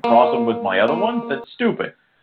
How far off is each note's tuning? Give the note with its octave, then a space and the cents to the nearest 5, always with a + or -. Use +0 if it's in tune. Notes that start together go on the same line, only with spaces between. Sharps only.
A#3 +15
A#3 +5